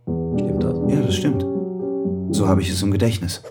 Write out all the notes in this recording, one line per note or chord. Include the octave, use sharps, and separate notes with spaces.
E2
B2 G3 D4
E2
B2 G3 D4
F#3
C#4 G4
F#3
C#4 G4
F#2
C#3 E3 G3 C#4
F#2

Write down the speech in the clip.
Stimmt das? Ja, das stimmt. So habe ich es im Gedächtnis.